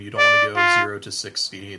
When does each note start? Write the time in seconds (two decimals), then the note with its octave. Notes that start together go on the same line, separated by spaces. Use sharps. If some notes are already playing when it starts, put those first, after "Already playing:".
0.18 D5
0.56 F4